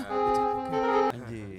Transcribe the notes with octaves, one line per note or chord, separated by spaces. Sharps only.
C4 G#4
C4
C4
C4
C4 A4
A#4
G#4
A4